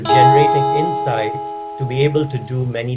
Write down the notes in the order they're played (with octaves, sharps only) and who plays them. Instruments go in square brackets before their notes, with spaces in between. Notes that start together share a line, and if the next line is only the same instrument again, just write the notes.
[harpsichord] E4 G#4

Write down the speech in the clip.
generating insights to be able to do many